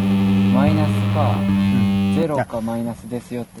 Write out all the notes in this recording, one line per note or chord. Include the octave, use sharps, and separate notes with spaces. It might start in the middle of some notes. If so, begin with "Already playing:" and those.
Already playing: G#2 G3
G#2
G2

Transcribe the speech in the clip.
うマイナスかうん。ゼロかマイナスですよって。